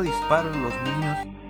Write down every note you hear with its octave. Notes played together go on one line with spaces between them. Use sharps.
A#4
D#4
D#4
C4
C4
D#4
G4